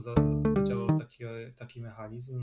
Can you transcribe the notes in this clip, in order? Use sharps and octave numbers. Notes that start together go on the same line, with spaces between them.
D2 D3 A3
A3
G3
D#3